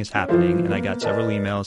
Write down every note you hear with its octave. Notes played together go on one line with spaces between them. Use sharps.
C#4
E3 F3 F4 A4 C5
A#3 B3
A#4 B4 D5 D#5 G#5 A5